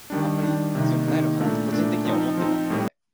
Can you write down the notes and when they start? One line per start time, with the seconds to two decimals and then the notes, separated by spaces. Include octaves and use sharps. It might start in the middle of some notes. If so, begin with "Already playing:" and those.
0.10 D#3 G3 D4
0.43 D#3 G3 D4
0.75 C3 D#3 A#3 D#4
1.07 C3 D#3 A#3 D#4
1.40 A#2 A3 D4
1.73 A#2 A3 D4
2.05 F3 C4 D#4
2.37 F3 C4 D#4
2.70 A2 G3